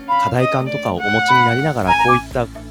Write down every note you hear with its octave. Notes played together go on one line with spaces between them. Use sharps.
F5 B5
D#5
D5
F#5
B5
G#5 A#5
A#5
D6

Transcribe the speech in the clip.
課題感とかをお持ちになりながらこういった